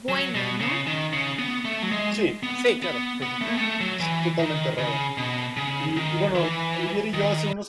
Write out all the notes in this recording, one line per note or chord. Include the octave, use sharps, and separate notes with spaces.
F#3
B2
C#3
D#3
C#3
B3
A3
F#3
G#3
B3
B3
B3
A3
B3
A3
F#3
E3
D#3
C#3
B2
C#3
D#3
E3
D#3